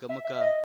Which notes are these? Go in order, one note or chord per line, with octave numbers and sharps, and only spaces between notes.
E5
E5
D#5